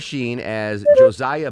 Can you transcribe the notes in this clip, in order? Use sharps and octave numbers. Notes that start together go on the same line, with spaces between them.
D5
C5